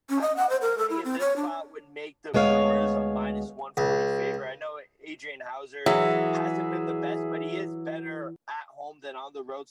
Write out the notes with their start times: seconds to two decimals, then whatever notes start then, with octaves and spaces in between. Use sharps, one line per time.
0.09 C#4
0.21 D#5
0.36 F#5
0.49 C5
0.61 A#4
0.78 A4
0.90 E4
1.05 C4
1.20 C#5
1.36 D4
2.34 D2 G#3 B3 C#5 F5
3.77 C#2
5.86 E3 F#3 G#4 E5